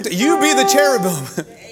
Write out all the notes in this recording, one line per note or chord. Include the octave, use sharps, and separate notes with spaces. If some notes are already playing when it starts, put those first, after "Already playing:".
G4